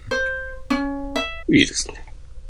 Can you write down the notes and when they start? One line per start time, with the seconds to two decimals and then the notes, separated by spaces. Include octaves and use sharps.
0.11 C5
0.70 C#4
1.16 E5